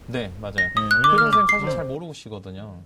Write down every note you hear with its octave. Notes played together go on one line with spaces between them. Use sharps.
A#6
D#6
F#6
D6
F6
D6
C7
C5